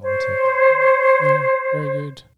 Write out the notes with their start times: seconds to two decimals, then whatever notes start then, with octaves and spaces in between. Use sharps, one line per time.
0.02 C5 C#5